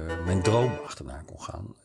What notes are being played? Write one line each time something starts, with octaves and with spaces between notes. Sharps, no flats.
E3
D3
D3
D3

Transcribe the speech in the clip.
mijn droom achterna kon gaan.